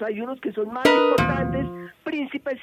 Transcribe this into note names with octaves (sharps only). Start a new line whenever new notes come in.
D4 A#4 B4 D#5
A1 D#2 B2 F3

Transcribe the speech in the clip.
Hay unos que son más importantes príncipes